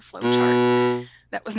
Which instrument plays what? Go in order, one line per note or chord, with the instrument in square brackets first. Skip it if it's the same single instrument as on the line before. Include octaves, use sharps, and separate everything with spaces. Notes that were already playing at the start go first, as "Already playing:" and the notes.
[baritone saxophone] B2